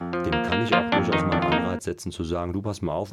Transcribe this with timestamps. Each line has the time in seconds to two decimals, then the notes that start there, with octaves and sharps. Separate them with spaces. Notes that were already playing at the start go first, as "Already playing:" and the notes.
Already playing: F2
0.13 F3
0.32 A#3
0.52 A#3
0.72 F3 A#3 F4
0.92 F2 D4
1.12 D#3 D#4
1.32 F2 D4
1.42 F4
1.52 A#3 D#4